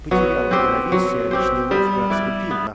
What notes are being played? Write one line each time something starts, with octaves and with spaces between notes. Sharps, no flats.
F#3 B3
C4 G4 C5
F#3
C4 G4 C5
G3 B3
E4 B4 D5
B3